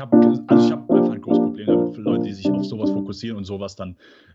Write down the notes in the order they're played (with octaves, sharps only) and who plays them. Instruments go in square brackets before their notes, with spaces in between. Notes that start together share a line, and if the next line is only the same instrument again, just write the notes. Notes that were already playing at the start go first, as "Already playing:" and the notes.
[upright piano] A#2 A#3 D4
A#2 A#3 D4
F3 A#3 D4 G4
F3 A#3 D4 G4
A#2 F3 D4 A#4
A#2 F3 D4 A#4
C3 G3 D4
G3 D4